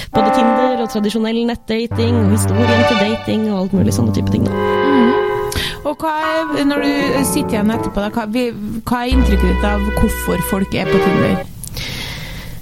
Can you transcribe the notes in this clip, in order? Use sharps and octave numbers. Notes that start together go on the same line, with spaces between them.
C4 D4
G2
D5 F#5 A5
G2
F#4 G#4 C5 B5
B5 C#6 D#6 F#6
C#4 D4
A3 D4 B4 F5
F#2 F3 C6 C#7
E1 F#2 A4 D#7
A2 D#3 A4
B1 B4
D#3 G4 C#5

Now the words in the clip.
både Tinder og tradisjonell nettdating og historien til dating og alt mulig sånne type ting, da. Mm. Og hva når du sitter igjen etterpå, da, hva, hva er inntrykket ditt av hvorfor folk er på Tinder?